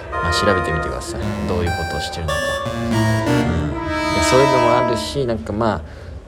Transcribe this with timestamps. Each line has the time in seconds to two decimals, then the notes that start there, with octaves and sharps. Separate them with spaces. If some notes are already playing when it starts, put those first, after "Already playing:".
0.12 F4 A#4 D#5 D#6
1.22 G#2
1.67 G5
2.28 C#5 D5 A6
2.66 A#2
2.91 A2 E4 A#5
3.26 B2 A#3 D4
3.71 D#4 E4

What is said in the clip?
まあ、調べてみてください。どういうことをしてるのか、うん、でそういうのもあるしなんかまあ